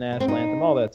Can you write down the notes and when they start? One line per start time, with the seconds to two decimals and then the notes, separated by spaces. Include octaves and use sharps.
0.12 B3
0.20 C4
0.28 D#4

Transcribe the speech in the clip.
national anthem, all that